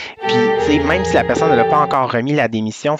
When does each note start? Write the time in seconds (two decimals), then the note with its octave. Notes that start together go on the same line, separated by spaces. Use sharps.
0.23 B2 G3 G4 A4
0.59 E2 C#3 E3 G#4 A#4
0.97 A2 F3
1.34 F2 C#3 F3 G4 A4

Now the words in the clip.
puis, tu sais, même si la personne ne l'a pas encore remis la démission, il